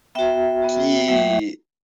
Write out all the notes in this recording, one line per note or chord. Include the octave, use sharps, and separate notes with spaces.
B3 F#4 E5 G5
B3 F#4
F#3 A3 E4 E5 G5